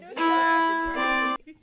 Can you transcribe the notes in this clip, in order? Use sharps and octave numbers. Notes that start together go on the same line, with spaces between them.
E4
C4 D5